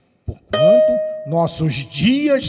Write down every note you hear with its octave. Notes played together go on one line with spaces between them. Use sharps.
D#5